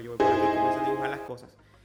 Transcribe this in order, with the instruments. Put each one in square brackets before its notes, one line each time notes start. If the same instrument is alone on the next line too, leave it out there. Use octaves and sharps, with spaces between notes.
[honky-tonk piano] D#4 E4 G#4 C5 D#5